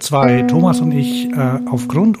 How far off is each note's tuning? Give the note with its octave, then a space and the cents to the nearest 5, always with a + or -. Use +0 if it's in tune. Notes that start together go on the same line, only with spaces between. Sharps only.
B3 -10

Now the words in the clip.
zwei, Thomas und ich, äh, aufgrund